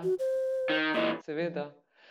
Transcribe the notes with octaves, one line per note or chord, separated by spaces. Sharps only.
F#4
C5
D#3
A#2 E3 D#5